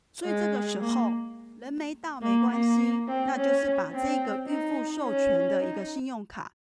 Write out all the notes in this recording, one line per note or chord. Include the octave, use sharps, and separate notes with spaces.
G#3
A#3
A#3
A#3
C4
C#4
C4
D#4
C#4
D#4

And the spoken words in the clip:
所以这个时候人没到没关系，那就是把这个预付授权的一个信用卡